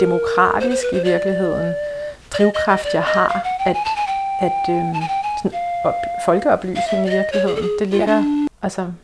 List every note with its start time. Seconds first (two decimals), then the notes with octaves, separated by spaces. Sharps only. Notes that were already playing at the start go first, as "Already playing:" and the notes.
Already playing: A#4
0.60 C5
0.71 C5
0.82 B4
0.93 C5
1.04 D5
2.34 D5
2.39 D#5
2.54 D#5
2.69 D#5
2.84 D5
3.06 D#5
3.29 F5
3.44 F#5
3.59 G5
3.74 G#5
3.85 A5
3.96 G#5
4.07 G5
4.93 A5
5.01 G#5
5.08 G5
5.23 G#5
5.53 F5
6.76 F5
6.87 E5
7.06 D5
7.10 D#5
7.32 C#5
7.47 G#4
7.56 A4
7.62 G#4
7.92 F4
8.07 D4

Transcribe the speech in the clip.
demokratisk i virkeligheden drivkraft, jeg har, at, at øhm, sådan op, folkeoplysning i virkeligheden, det ligger ja. altså